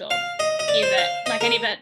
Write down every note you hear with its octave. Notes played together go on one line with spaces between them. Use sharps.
F5
D#5
D#5
D5
C5
F5
D#5
A#4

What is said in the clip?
of ever like i never